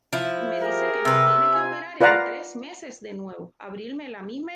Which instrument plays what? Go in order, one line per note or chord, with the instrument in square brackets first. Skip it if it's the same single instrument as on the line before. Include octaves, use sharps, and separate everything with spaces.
[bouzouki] F3 E4
[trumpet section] G4 G#4 A#4
[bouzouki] C3 B4 [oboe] E5
[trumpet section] F4 G#5
[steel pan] F4 B4 D5 F5 F#5 A#5